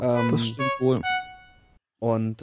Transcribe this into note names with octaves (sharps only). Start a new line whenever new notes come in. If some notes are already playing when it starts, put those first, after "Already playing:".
B4
C#5
F#5